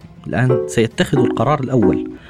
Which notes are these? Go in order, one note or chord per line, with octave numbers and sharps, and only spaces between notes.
F#4 A4 C5
C4 D#4 F#4
C4 D#4 F#4